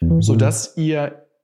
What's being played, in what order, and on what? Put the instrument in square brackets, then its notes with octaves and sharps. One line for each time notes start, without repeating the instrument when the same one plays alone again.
[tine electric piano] E2
E3
G#2
A2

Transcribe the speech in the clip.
sodass ihr